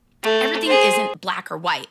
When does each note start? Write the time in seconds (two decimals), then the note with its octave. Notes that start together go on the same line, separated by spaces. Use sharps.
0.23 A3
0.66 G#4 C5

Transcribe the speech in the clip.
everything isn't black or white.